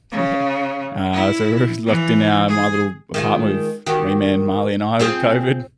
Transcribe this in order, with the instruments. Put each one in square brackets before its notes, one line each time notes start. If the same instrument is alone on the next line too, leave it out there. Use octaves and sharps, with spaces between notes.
[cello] C#3
E4
E3
G#4
[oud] D#3 G#3 F4
D#3 F#4 G4
C4 F4 G#4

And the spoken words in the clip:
Yeah. Uh, so we were locked in our my little apartment with Wee Man, Marlee, and I with COVID.